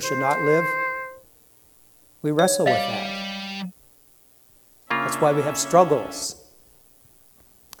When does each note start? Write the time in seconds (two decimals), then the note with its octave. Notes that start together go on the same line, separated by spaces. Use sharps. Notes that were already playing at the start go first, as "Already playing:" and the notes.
0.04 C5
2.39 C#5
2.66 G3 D#5 F5
4.90 C#3 A#3 C#4 D4 F4 E5